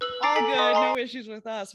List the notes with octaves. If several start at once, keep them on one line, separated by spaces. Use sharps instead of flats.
B4 E6 F#7
A#5 D6 A6 C7 D7
A4 G#5 B6 D7
D#5 C6 D#6
G#5 A#5 C6 C7